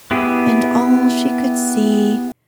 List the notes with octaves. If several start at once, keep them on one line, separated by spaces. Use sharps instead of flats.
B3 E4 G4 G#4